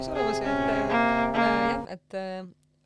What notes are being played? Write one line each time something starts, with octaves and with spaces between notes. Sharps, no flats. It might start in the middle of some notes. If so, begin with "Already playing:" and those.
Already playing: C3
G#4
C#4
A#3
C#3 A#3